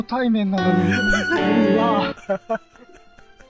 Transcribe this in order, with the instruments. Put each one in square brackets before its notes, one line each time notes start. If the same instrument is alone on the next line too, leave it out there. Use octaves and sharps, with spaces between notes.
[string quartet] G2 [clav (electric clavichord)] F#4
[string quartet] F#6
[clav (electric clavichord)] A2 D3 A5 [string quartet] F#3 C#4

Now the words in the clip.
初対面なのに、言うわ。